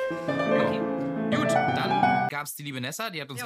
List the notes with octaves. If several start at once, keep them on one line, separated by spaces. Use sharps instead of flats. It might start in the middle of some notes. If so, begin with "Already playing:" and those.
Already playing: C5
E3
C#3 D5
D5
A3
C5
C#3
E3
C#3
A3
C3 D5
E5
E3
F#5
C3 G5
G5
G3
G#5
C3 F#5